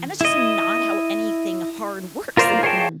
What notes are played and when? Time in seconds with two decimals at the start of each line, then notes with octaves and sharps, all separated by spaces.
0.21 E4 D#5
2.37 F4 A#4 C5 D5 F5
2.63 G#4 C#5 F5 G5 A5